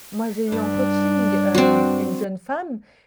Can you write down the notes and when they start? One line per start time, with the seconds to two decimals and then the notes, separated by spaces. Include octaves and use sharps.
0.52 G2 D4
1.55 C4 F#4